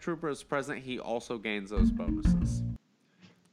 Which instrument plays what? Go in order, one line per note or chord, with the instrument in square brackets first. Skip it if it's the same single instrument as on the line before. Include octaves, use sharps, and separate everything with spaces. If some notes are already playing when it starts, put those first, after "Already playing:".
[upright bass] G#3 A#3
D#4
F3 B3
A#1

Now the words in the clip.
Trooper is present, he also gains those bonuses.